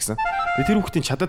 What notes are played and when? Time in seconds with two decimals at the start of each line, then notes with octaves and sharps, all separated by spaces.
0.18 A5
0.25 F5
0.32 G5
0.39 E6
0.46 F5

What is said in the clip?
гэсэн. Тэгээ тэр хүүхдийн чадаад